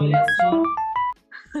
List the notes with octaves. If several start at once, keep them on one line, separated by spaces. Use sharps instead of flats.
D3
F5
G#6
F5
E4
D6
A5
B5